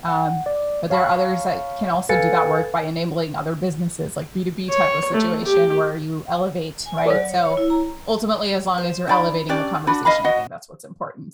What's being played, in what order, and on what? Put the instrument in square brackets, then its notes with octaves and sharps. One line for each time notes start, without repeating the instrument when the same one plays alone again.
[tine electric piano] F#5
D5
C#5 F5 A5 B5 C#6
A4 B4 F5 G#5 A6 C#7
[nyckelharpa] C#5
A3
G4
[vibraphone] G#5
D5
F#3
C#5
C#5
E4
A#5
[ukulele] C5
D#4 D5 B5
C#4 D4 G4 D5
D4 F#4 B5
D#5 F5 B5
F#4 D#5 F#5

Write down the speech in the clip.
Um, but there are others that can also do that work by enabling other businesses, like B2B type of situation where you elevate, right? right. So ultimately, as long as you're elevating the conversation, I think that's what's important.